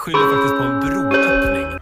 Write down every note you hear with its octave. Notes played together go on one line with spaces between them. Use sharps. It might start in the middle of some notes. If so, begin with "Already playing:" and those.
C#4 G#4 B5 C6 E6 G6
G4 C#5 D#7